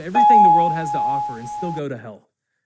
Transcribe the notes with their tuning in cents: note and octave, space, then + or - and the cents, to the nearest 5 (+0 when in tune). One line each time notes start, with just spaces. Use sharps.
G#5 +15